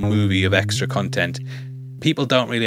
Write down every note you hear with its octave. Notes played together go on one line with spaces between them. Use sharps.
G#2
G2
G#2
C3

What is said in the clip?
movie of extra content. People don't really